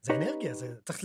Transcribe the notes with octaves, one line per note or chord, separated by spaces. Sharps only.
D#4 G4 B4 C#5 D#5 A#5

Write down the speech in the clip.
זה אנרגיה, זה צריך